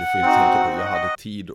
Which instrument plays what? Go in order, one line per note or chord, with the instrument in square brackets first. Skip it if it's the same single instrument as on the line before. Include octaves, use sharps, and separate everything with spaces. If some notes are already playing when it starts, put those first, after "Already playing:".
Already playing: [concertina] F#5
C4 D#4 F#4
D#5
F#5
D#5